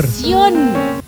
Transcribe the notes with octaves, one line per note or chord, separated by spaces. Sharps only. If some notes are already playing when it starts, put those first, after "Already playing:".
Already playing: G#3
A#3
C4
C#4